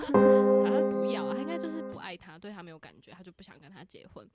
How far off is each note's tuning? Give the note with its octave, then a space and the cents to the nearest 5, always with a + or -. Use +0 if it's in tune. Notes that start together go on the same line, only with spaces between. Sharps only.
G#3 -35 C4 +0 C5 -15